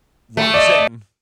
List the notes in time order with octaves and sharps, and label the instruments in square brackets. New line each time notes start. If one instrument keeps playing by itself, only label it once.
[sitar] A3
[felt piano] D5 D#5